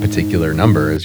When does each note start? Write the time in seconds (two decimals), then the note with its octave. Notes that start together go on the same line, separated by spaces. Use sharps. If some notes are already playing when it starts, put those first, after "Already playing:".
Already playing: G#2
0.15 G#2
0.62 G#2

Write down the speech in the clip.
particular number, as